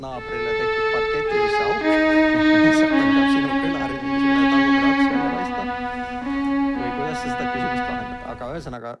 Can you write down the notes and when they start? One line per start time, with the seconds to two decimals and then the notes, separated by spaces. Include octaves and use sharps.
0.18 A4
1.28 G#4
1.84 D#4
2.39 D#4
2.93 C#4
3.48 C#4
4.04 C#4
5.15 B3
6.24 C#4
6.79 B3